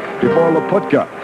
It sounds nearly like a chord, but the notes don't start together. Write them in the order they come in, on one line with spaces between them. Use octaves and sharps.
G3 A#4 C4